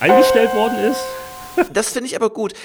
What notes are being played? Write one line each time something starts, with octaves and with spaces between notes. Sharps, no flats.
C5 F#5